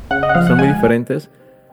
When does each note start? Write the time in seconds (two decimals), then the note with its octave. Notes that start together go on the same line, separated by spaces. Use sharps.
0.11 C#3 F#5
0.23 D#5
0.29 F#5
0.35 F3 F5
0.47 F#5
0.59 G#3 G#5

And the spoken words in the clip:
Son muy diferentes